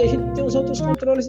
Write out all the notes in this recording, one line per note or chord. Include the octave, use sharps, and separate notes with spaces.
C2 A#2 F4
D#3 D#4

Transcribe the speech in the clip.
a gente tem os outros controles